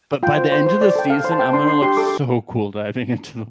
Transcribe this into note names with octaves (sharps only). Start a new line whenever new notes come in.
F4 G5
C5
C5 C6
C5
C5 D5
A4 G5
A4 F5
C5 C6
A5
C5 G5
D4 C6
D4 C6
G4 C6
A4 D6